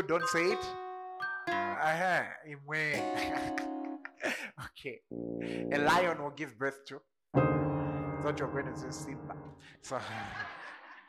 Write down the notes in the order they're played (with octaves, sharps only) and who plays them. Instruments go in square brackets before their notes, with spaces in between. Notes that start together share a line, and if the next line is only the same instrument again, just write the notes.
[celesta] C6 D#6 G6
[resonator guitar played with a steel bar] F#4
[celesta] D6 G6
[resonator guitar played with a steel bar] G2 F4 [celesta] G#6
[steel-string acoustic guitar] C#4 D#4 F4 F#4
[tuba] A#1
[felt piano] F#1 D#2 D3 C5 D#6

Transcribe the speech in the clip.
Don't say it. Uh-huh. okay. A lion will give birth to. Thought you were going to say Simba. So,